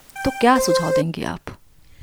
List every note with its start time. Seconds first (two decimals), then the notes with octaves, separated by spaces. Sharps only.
0.16 G5
0.55 C5